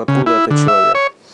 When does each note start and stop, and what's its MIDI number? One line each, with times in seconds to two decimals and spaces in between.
0.08 0.22 49
0.26 0.45 64
0.50 0.68 50
0.68 0.92 76
0.95 1.07 73